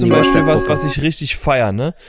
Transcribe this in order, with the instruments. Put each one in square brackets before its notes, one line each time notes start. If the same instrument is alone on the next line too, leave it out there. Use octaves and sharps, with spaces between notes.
[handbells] C#4 F#4 C#5